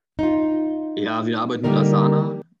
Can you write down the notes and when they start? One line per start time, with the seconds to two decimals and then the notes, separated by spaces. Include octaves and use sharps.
0.19 D#4 F4
1.64 D3 G3 A#3 D#4 A#4 D5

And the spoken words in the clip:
Ja, wir arbeiten mit Asana.